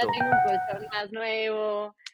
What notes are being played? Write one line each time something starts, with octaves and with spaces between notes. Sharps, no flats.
A#5
G5
F#5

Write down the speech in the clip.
Ya, tengo un colchón más nuevo,